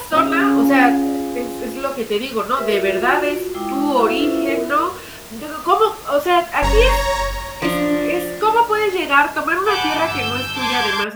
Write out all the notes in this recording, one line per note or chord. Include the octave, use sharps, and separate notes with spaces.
C#4 F4 G#4
G4 A#4 B4 E5
F4 F#4
G#3 E4 G5 D6 D#6
E4 F#4 A4 E5 F5
C#4 E4 F4 B4 C5 E5
A#4
F#1 C#5 A#5
F3 D4
F#5 G#5 A5 B5 D6 G6
G1 E6 G6
A5 C6 D6 G6 G#6